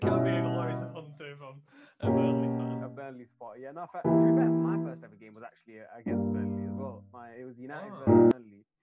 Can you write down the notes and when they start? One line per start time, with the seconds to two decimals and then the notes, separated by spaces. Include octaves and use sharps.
0.02 B2 G3 C#4 E4
2.03 B2 A#3 C#4 G4
4.04 E3 A#3 E4 G4
6.06 G2 G3 A#3
8.07 A#2 G3 A#3 D#4 G4